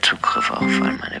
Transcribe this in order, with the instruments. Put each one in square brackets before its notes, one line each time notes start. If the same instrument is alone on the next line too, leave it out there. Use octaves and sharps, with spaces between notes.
[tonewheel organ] E6
[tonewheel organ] G3 [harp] C4 C7